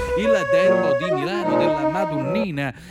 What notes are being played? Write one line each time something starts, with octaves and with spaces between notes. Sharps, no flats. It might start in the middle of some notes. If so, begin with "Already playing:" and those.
Already playing: B4
C#5
A#2 F#3
D#5
F#4
F4
F4
A#2 F3 G#3 D#4
B2 F#3